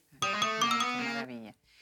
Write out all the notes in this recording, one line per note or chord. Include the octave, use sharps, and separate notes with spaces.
G3 D#6
G#3
A3 D#6
A#3 D6
E6
B3 D#6
A#3